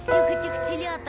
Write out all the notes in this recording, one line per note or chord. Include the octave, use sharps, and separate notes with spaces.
B4 E5